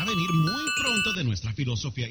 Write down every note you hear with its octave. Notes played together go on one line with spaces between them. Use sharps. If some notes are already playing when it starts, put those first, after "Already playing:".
Already playing: E7 F#7
D6
D6
F#6
F#6 E7 F#7
D#7 F7
F#6 E7 F#7
E7 F#7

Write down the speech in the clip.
a venir muy pronto de nuestra filosofía.